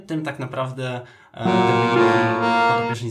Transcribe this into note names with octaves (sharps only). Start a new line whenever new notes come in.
A#2 F#3
A2 F4
A#3